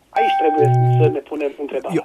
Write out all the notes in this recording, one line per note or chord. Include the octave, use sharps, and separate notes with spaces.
G5
B2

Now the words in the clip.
Aici trebuie să ne punem întrebarea.